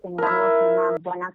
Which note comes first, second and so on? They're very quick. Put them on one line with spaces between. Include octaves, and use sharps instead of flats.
A#4 E4 E5